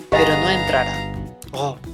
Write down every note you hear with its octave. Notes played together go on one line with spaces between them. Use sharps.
G1 B3 G4 G#4 D#5 F5 A#5